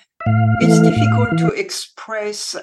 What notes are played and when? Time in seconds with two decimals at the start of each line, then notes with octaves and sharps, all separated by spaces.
0.20 E5
0.26 A2 F5
0.61 E3 A3
0.96 A2
1.32 E3